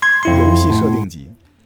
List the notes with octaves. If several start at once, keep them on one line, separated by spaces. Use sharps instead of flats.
C6 G#6
F2 E4 C6
A2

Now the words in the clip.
游戏设定集，